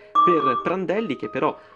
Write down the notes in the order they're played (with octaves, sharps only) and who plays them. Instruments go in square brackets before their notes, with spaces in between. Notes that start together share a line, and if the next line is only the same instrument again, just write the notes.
[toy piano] D#4 D6
G4 D6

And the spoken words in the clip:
per Prandelli che però